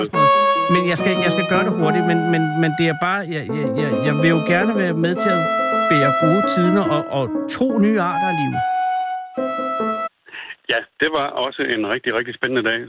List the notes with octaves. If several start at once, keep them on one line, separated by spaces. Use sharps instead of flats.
A3 C#5
G#3
E3
E3
F#3 D#5
F#3
E3
F#3
A3
G#3 F#5
A3
C4
A3
C4 D#5
A3
C4
A3
C4
A3
C4
A3
C4
A3 E5
C4
A3
C4
A3
C4
C4
C#4
D#4
E4
D#4
C#4
D#4
C#4
G#5
F#5
C4 E5
C4
A3